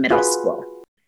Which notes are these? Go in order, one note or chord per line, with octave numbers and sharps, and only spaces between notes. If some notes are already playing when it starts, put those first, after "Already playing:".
F4 F#4 G#4 B4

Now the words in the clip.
middle school.